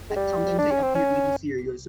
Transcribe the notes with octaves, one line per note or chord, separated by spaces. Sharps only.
G#3
G3
D4
C#4
C4
C#4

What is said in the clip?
sometimes I appear really serious.